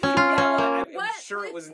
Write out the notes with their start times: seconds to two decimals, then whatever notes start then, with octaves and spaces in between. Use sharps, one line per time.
0.03 C#4
0.17 F4
0.38 C#4
0.58 A#3